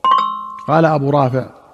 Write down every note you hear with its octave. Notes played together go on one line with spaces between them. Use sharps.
C6
C#6
E6